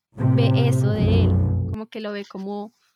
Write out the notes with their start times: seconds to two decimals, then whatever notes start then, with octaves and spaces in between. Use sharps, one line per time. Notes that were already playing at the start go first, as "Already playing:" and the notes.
0.16 A2 C3
0.93 F1 B1 F#2